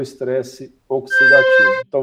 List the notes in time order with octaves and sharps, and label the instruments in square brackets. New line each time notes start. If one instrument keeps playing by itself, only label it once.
[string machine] C5 [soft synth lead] G6